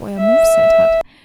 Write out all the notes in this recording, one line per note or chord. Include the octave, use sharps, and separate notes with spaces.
E5